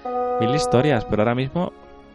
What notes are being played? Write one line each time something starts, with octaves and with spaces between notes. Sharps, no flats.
B3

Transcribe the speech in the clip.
mil historias, pero ahora mismo